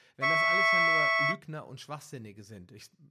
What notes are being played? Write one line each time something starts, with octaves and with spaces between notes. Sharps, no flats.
E5 C#6